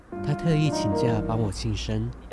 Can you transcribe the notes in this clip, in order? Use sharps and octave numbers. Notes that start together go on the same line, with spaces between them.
G2 F4
F4
E3
F4
D4
G2 D#4
A#3
E3
A#3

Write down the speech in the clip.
他特意请假帮我庆生，